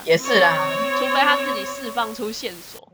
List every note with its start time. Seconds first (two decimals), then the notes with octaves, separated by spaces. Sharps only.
0.20 C4 C#5